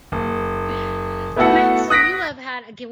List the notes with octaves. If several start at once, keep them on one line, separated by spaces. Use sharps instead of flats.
F#1
A3 B3 E4 F#4 A4 F#5
D#6 F#6 A#6 B6 D7